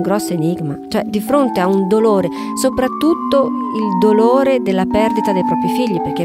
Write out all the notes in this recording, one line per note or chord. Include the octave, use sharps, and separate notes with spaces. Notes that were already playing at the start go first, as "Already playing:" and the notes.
Already playing: E4 F#5
G4
C#4
A3
E4 G5
A5
G#5
G4
A5
C#4 B5
A3 C6
F#4 C#6
D6
C#6
B3 C6
D4 C6
B5
B3 A#5
F#4
B3
D4 A#5
A5
B3
A5
A4 G#5
G5
C#4 G#5